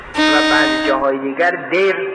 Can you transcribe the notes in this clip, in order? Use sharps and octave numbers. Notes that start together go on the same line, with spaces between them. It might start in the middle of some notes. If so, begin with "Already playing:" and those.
D#4